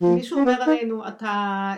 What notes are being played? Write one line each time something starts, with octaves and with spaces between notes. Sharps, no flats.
F3
C#4
B3
D#4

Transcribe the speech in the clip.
אם מישהו אומר עלינו, אתה...